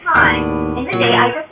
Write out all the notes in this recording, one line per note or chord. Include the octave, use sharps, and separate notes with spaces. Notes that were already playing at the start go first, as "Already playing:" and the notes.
D#2 A2 B3 D5
A#2 F#3